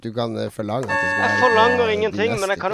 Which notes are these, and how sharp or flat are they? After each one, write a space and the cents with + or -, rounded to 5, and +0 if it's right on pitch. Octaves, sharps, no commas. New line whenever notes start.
D4 -25 C#5 +0 A5 +25